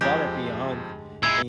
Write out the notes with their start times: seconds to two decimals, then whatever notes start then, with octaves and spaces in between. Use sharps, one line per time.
0.01 F2 F3 G#3 C4 G4
1.23 A#2 G#3 E4 E6 G#6